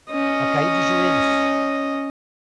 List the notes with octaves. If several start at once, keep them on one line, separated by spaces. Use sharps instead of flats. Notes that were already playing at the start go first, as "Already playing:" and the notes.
C#4 D#5